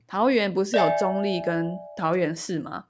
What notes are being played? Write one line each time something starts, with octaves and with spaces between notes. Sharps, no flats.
D5 E5 G#5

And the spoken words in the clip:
桃园不是有中立跟桃园市吗？